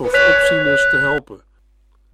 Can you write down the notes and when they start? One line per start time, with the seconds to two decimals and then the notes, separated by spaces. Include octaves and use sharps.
0.04 B4
0.14 C#5 F#6 B6 F7